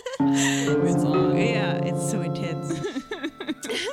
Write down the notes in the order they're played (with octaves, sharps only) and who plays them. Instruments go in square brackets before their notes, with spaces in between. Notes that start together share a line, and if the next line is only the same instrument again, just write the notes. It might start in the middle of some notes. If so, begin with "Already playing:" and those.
[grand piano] C#3 [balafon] C#4
[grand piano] D3 [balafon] A4
[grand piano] F3
D3
F3
[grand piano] D3 [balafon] F#4
[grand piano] F3
D3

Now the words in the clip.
oh, it's on. Yeah, it's so intense.